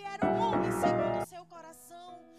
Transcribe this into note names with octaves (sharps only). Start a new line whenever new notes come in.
B1 A#2 G3 E5 F#5
B1 A#2 G3
B1 A#2 G3 D#5 F5
D5 E5